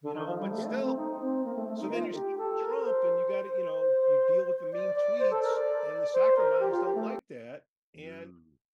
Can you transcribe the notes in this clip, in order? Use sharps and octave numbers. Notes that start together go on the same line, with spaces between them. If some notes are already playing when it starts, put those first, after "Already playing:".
D3
D#3
F3
G3
A3
A3
C4
D#4
C4
A#3
A3
A3
D#4
F4
G4
A4
A#4
C5
C5
D5
D5
C5
A4
A#4
D5
C5
A#4
G4
F4
G4
A3